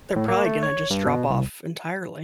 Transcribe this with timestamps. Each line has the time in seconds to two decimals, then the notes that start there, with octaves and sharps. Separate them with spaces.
0.16 A2
0.28 A#3
0.45 A3
0.63 C#5
0.90 G2
1.05 B2
1.30 C2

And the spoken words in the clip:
They're probably going to just drop off entirely.